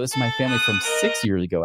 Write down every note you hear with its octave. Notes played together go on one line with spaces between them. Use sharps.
A4
D#6 F#6
A#4 D#5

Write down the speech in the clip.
This is my family from six years ago.